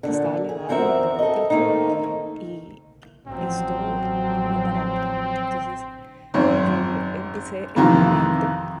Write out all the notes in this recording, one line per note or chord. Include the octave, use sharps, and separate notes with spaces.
A#2 D3
G#4
E2 F3 C4 F#4 A#4 E5
A4 D#5
D#3 A3 A#3 C4 D#4
A1 F3 F#3 C4
G#1 F#2 C4
F2 C3 D#3 E3